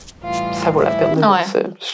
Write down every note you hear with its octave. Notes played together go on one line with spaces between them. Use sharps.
A2 E3 G3 F4 F5
E4 E5